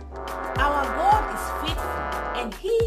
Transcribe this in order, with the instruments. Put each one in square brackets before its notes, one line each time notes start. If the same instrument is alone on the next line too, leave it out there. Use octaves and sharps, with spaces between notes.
[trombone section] F#2 A2 C3
D3 E3 F3 G#3 B3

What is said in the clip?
Our God is faithful and He